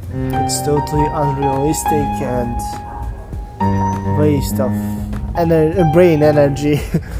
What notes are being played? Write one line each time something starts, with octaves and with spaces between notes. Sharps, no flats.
C3
G5
G5
A#5
A#5
G#5
G#2 G#5
G2 A#5
G2
G#2
G#5
G5
A#2